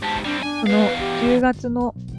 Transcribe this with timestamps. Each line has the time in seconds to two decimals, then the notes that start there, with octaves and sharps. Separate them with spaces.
0.03 G#2 G4 A5
0.25 G3 C4 D4
0.43 D4 G#5
0.67 E2 B4 F5
1.00 G4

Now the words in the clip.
その10月の